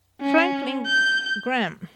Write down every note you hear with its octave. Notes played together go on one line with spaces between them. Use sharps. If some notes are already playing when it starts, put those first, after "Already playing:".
C#4
G6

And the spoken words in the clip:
Franklin Graham